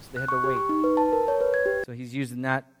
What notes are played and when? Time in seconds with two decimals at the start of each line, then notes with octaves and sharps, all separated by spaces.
0.17 F#6
0.28 C#6
0.44 G4
0.57 C#6
0.69 D#4
0.84 B4
0.97 A5
1.13 A#4
1.28 C#5
1.41 B4
1.54 G#6
1.66 G4